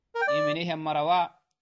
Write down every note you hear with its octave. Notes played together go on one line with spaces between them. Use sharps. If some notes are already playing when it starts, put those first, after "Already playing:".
A#4
G5
D5